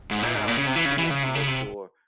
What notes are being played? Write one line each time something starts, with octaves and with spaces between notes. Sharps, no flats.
G#2
A#2
G#2
A#2
C#3
C3
E3
C#3
E3
C#3
C3
C#3
C3